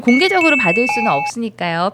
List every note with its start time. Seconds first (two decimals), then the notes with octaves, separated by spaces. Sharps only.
0.08 C#7
0.41 E7
0.89 G#5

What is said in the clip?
공개적으로 받을 수는 없으니까요.